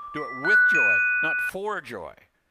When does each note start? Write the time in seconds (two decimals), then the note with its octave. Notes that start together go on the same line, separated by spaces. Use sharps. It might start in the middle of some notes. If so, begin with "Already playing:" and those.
Already playing: D6
0.17 B6
0.45 F#6
0.75 D#7